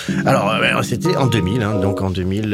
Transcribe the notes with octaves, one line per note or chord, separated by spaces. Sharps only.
D3 F#3 G3 C#4 E4
D3 F3 A#4 A#5 D#6
C#4 F#4 A#4 B4 D#5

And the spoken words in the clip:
Alors, euh, c'était en 2000, hein, donc en 2000,